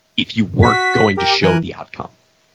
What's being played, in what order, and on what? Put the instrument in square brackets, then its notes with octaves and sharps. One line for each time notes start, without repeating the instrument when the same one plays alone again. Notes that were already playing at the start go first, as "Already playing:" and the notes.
[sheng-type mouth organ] F#4 [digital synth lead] B6
[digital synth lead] G4 [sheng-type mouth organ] A#4
[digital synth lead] E3 [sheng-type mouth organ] A#4 G#5 F#6